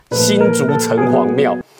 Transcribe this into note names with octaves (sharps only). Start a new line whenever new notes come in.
A#2 F3 A3 B4
A#4
A4
F#3 B3 G#4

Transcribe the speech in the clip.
新竹城隍庙。